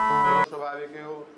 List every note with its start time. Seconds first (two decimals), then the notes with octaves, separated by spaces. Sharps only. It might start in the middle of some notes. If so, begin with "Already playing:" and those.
Already playing: A3 B5
0.09 D3
0.23 F#3